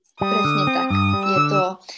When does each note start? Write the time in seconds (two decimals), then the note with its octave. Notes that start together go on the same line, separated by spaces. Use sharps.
0.21 G3 D#6
0.44 D3
0.67 C4
0.90 G2 D#6
1.13 G3
1.25 E6
1.36 D3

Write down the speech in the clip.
Presne tak. Je to,